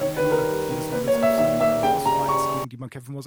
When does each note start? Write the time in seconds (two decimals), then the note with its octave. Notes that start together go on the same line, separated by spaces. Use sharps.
0.01 D#3 C#5
0.17 B4
0.24 D#3
0.32 A#4
0.47 G3
0.70 D#3
0.92 A#3 B4
1.07 C#5
1.15 A#3
1.23 E5
1.38 D#3 E5
1.60 A#3 E5
1.83 C#3 G5
2.06 C#3 A#5
2.28 C#3 C#6